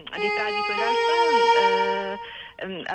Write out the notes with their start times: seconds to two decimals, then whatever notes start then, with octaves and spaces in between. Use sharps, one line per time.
0.16 G#4
0.46 G#4
0.77 A#4